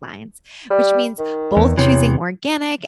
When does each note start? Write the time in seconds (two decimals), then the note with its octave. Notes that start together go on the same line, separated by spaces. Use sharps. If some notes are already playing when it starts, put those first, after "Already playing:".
0.70 G3
1.18 D#3
1.57 E2
1.78 E2 C3 E3 F#3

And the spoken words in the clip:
lines, which means both choosing organic